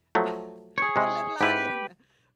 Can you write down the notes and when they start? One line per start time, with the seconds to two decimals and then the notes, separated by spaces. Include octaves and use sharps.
0.15 F3 F#3 A3
0.78 G#4 C#5
0.96 C3 G#3
1.41 G#2 E4 G4 B4